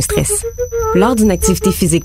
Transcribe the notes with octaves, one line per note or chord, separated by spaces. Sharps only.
G#4
G#4
A#4
B4
A#4
A4
A#4
A4
A4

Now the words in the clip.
stress. Lors d'une activité physique,